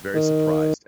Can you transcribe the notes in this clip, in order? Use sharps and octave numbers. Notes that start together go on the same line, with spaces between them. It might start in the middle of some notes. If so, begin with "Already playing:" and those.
D#3